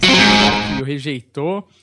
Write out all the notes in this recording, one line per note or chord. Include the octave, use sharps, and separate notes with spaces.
F#3
C4
F#3
G#2